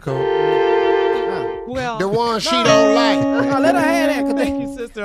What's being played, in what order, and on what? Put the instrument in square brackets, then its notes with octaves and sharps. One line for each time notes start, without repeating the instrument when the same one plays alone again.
[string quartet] F4 G4 A4 A#4
[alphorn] C#4 [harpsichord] C#5 D#5